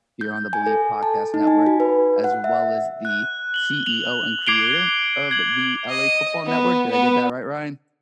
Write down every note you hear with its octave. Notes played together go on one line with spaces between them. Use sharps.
G6
G#5
A4
A5
D#4
G#5
F#4
B4
F#5
E5
F#6
F#7 G7
F7 F#7
D6 G#6 C7 D7 F7 G7
G#6 F#7
D#5
B3
B3